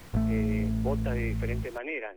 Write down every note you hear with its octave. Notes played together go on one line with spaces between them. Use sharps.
A1 A3